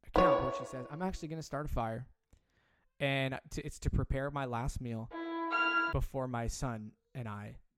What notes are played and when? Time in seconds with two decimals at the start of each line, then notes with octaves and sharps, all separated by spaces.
0.16 E4 C#5
5.12 E4
5.50 E4 F6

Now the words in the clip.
account where she says, I'm actually going to start a fire, and to, it's to prepare my last meal before my son and I